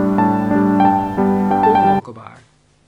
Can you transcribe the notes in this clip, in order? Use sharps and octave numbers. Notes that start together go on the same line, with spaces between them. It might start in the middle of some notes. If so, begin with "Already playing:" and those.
Already playing: A2 G3 D4
A2 A5
G3 D4
G5
G2 A5
G3 B3
G2 G5
A5
G5
G3